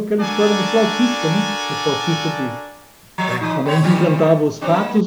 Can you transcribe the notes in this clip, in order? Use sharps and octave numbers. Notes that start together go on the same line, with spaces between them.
D4 F#4 A4 A#4 D5 G#5
F3 F#3
E3 D#4
B2 C#5
G2 D#3 G3
G3 C4 D4
A#3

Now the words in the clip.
aquela história do flautista, né? Do flautista de Bremen, que encantava os ratos